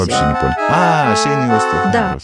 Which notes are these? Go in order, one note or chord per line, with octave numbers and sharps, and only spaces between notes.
C4 D#5 F#5
F#5 A5
D#4 G#4 E5 G#5
F#5 A5
A5
A3 E5 G#5
C4 F#4 A4 F#5 A5
C4